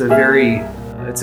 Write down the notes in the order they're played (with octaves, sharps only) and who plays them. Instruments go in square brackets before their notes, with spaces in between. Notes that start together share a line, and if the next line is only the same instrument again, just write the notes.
[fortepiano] A#3 G4 G#4 E5 F6